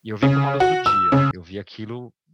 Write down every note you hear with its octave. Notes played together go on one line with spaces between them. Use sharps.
C#3
F#4
E6
C#3